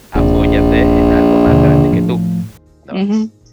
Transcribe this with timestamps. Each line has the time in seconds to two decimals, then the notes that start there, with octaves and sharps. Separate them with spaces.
0.15 D#1 A#1 C3
1.46 D#2 B2 D3
1.92 A2 F3